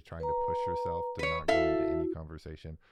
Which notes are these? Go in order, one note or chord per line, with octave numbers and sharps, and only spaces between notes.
B4 A#5
B4 C#5
E4 F#4 A4 E5 F5